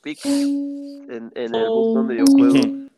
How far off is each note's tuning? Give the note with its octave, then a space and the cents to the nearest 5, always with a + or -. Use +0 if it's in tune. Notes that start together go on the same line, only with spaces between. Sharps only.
C#4 +30
A3 +40
C#4 -15